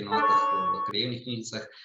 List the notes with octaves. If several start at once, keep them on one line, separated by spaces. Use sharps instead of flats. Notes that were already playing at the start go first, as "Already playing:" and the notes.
A4
D4
C#5